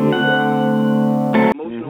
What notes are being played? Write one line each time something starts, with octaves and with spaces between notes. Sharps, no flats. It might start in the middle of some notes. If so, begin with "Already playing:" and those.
Already playing: D3 A3 C4
F#5
F#3 A3 C4 A4